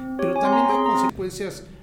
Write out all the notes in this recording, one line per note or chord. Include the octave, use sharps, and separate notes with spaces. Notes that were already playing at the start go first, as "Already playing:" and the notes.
Already playing: C4
G4 C#5
G#5
C4 C6
A#5
G#4 C6
A#5
C4